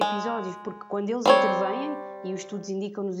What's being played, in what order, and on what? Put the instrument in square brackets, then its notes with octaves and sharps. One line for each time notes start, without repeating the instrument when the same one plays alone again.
[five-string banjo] G#3
G3 C4 C#5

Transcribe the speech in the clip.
episódios, porque quando eles intervêm, e os estudos indicam-nos